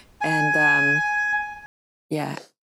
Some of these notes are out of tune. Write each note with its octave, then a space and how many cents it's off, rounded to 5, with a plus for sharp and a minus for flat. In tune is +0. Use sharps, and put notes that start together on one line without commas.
G#5 +10